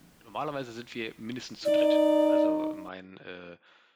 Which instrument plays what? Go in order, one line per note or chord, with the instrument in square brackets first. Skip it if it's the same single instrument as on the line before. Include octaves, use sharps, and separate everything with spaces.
[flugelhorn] D#4 [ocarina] D5